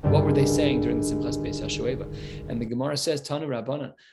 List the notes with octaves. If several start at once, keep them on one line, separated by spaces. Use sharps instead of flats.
G#1 C#2 G2 D3 G3 D7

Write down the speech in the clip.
What were they saying during the Simchas Beis Hashoeva? And the Gemara says, Tanu Rabbanan,